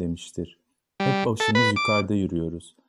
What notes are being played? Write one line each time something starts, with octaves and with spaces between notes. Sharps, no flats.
G3
A4
B4
D6